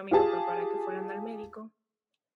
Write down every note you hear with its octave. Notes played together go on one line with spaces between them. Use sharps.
F4 G4 G#4 A5